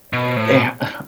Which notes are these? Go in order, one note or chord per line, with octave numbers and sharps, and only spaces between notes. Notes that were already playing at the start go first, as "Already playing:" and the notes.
B2
A2